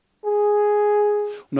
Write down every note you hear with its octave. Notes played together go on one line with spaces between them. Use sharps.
G#4